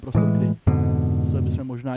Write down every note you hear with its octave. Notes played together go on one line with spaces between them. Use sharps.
A2 E3 G#3
F2 G#2 B2 D3